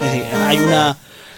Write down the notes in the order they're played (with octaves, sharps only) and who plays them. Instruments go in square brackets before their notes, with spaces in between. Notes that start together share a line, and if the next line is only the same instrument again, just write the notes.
[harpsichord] A#2 [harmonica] A#4
[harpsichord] G#3 D4 [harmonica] A#4
[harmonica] A#4
[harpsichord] A#2 [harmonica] C5